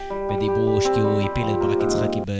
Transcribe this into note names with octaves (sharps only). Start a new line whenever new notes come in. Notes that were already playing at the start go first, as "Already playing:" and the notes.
Already playing: G4
G3
G3
G4
G4
C4
G3
G3
F3
A#3
G#2